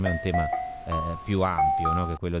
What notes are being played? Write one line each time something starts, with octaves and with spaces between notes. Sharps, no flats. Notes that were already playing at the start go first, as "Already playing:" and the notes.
E5
F5
F#5
C#6
G5
D#6